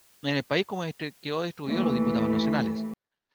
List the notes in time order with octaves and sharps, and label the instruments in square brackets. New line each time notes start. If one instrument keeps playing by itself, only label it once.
[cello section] D#2 E3 A3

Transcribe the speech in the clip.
en el país, cómo quedó distribuido los diputados nacionales.